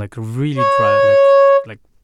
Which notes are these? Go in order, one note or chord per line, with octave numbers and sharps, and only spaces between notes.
C#5